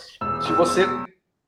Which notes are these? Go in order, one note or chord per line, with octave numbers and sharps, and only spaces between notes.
E1 E6
E2 E6
E1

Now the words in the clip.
se você